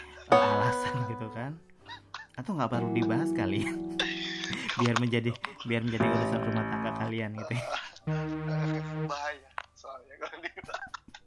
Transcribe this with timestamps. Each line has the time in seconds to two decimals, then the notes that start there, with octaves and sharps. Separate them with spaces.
0.32 B3 C#5
2.73 E3 F#3 A#3
6.00 A1
8.07 D#3